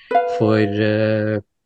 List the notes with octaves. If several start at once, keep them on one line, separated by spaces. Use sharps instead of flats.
B4 F5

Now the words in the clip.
for uh,